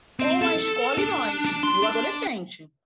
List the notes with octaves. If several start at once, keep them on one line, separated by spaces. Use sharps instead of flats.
C4
A4
D4
D4
C6
D4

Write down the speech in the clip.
com a escola e nós, e o adolescente.